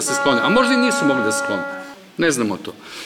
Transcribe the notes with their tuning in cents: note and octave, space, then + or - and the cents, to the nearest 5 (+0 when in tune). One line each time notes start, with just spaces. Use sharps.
C#4 +15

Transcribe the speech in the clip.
se sklone. A možda i nisu mogli da se sklone. Ne znamo to.